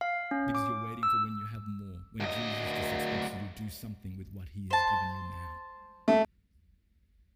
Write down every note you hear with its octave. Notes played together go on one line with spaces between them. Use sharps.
F5
C#4
D6
E6
D2 D#5
C5 A5
A3